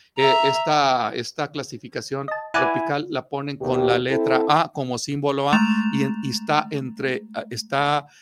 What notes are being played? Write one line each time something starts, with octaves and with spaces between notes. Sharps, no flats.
E5 A#5
D#5 A5
E4 B4 D5 F#5 G#5
D#2 B2 G4
C4 E4 A4
G#3 A3 A#5 A6 E7 F7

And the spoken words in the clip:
Esta, esta clasificación tropical la ponen con la letra A como símbolo A y, está entre, ah, está